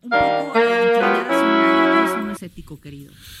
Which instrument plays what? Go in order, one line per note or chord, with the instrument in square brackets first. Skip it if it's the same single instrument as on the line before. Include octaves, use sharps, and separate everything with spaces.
[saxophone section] D#3 G3 D4 A#4 F5
A#3
F#3 A3 B3 F4 G4 B4
F#3 C#4 E4